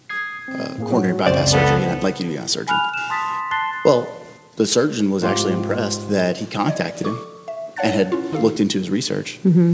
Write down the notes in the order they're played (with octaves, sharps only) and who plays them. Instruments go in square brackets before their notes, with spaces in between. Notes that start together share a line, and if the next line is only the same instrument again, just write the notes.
[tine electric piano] D#6 G#6 C7
C4
A2 A#3 G#4
F#3 F#4
[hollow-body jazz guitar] C#2 C5 D5 [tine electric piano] F#2 C#3 C4
[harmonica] B3 A4
[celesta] G#5 B5 F6 F#6 F7
E7
A5 C6 D#6 A6 B6
A5 C6 F#6 A6 C7 G7
[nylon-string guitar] G#2 F4 G4
[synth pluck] F3 D5 D#5 G#6
A4 C#6 D6
E5
C#5 F5 F#5 A5 F#6 A6
C#4 E4 F4
D#3 D#4 G4 A4 F5 C7